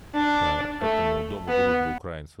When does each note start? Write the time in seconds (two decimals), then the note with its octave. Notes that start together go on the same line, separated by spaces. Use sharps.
0.14 D4
0.82 A3
1.48 B3